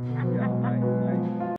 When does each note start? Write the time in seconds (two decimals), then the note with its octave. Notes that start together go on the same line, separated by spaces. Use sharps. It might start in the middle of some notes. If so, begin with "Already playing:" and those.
Already playing: B2
0.08 D3
0.22 F3 F#3 B3
0.37 G#3
0.52 B2
0.82 F#3 B3
1.11 F3
1.40 F4